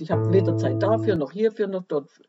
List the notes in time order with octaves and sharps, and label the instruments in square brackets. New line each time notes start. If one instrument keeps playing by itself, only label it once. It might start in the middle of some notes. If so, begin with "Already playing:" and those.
[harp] A2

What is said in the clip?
Ich habe weder Zeit dafür, noch hierfür, noch dort